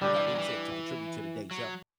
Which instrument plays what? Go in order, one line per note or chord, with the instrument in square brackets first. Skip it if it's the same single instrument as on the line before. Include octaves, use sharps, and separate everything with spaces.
[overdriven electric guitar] D3 [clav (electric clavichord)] G3 D4 G4
[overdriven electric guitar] E3
D3
F#3
E3
F#3